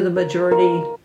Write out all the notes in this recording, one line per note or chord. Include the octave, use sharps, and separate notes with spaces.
A#4
A#4